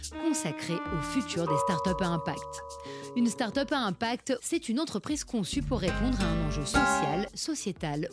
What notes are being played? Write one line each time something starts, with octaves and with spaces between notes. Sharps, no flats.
D#4
D4
A#4 C#5 A#5 B5 C#6 D#6
F1 D2
G1 G#3 C4
G3 A3
C#3 G#3 C#4 F4 G4 C5 C#5 F6